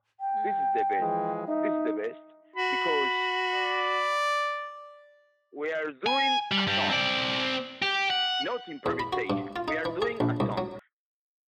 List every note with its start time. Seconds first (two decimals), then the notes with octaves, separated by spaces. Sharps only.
0.20 G5
0.99 E3 F3 G#3
1.47 D#4 E5
2.56 F#4 B5
3.54 D5
6.06 G#5
6.52 G3
6.67 G2 G3
6.90 C4 D5
7.82 G4
8.10 F#5
8.86 E2
9.00 B5
9.13 F#4
9.30 G2
9.56 F4
9.68 D#4
9.85 E3
10.02 G#4
10.20 A#1
10.40 C2
10.58 F#3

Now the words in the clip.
Mm. This is mm. the best. This is the best because we are doing a song, not improvisation. We are doing a song